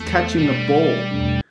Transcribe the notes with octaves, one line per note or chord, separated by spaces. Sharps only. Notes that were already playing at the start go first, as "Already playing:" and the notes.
Already playing: E2 E3 A3 B3
B2 G3 A3 D4
E2 B2 A3 D4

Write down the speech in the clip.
catching the ball.